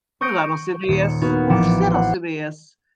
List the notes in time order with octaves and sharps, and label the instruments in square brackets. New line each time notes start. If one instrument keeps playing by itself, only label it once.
[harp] C#6 D#6 G6 A#6 C#7 D7
D#1 C#7
A#3 B3 D#4 F#4
A1 F3 D6 C#7 E7
C5 F#5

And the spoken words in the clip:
para dar ao CDS, para oferecer ao CDS.